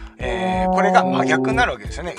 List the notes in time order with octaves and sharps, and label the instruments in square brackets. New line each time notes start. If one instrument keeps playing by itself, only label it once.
[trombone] F#3
C3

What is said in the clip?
えー、これが真逆になるわけですよね。